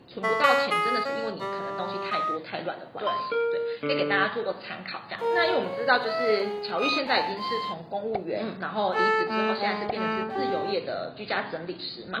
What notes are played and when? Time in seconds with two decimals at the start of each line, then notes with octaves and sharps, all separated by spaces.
0.24 A3
0.44 C#4
0.71 G#4
1.05 C#4
1.40 G3
2.11 D#5
3.07 C6
3.32 A#4
3.83 D3
5.21 A#4
5.65 C#5
6.06 E5
6.44 G#4
6.80 D#6
7.09 A5
7.39 C6
8.94 A4
9.30 A3
9.61 G#3
9.96 A3
10.32 G4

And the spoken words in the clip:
存不到钱，真的是因为你可能东西太多太乱的关系。对，对，可以给大家做个参考这样。那因为我们知道，就是巧玉现在已经是从公务员，嗯、然后离职之后，现在是变成是自由业的居家整理师嘛。